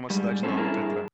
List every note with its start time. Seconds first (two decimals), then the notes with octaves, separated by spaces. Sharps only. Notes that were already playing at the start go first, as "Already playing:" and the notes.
0.10 G#2 G3
0.43 E2 C4 C#4 A4 C5
0.57 G2 G3 E4 G#4 A#4 A5